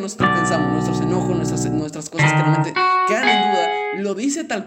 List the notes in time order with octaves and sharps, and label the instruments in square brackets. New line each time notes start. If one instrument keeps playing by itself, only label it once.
[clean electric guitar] B1 D3 D5
[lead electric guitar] D3 D#3
F#4
G#4 F#5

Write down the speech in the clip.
nosotros pensamos, nuestros enojos, nuestras, nuestras cosas que realmente quedan en duda, lo dice tal